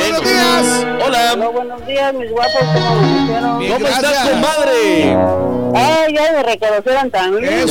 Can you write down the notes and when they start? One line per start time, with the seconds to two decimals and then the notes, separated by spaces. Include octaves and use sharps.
0.21 D#3 B3
2.44 D#5
2.61 D#3
2.76 F#4
2.89 D#3
3.03 C#4
4.26 D#4
4.97 F#2
5.38 B2